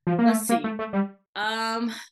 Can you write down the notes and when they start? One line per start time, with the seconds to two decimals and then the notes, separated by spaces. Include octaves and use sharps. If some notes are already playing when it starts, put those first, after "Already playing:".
0.07 F3
0.19 A#3
0.29 A3
0.49 A#3
0.64 A3
0.79 A3
0.93 G3